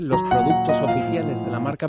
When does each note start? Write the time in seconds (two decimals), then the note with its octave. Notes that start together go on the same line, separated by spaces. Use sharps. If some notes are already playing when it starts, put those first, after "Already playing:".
0.12 F#3 A#5
0.31 A#2 F#5
0.50 F#3 F#5
0.69 A#2 D#5
0.88 F3 F5
1.06 A2
1.25 F3
1.44 A2